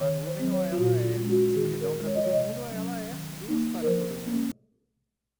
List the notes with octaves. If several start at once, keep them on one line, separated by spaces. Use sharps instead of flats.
D#3 C#5
C5
F#3 C4
C#5
F4
A#2 F#4
F4
G#3 C#4
F#4
F#4
D#3 G#4
A#4
G#3 C#4
C#5
D#5
C#5
C3 D#5
F#3 C#4
D#3
A#3 D#4
A#4
F3 C5
A#3 C#4